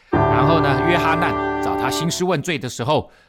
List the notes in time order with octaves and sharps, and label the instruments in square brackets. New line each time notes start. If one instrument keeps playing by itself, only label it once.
[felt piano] D2 A2 [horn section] D4 G4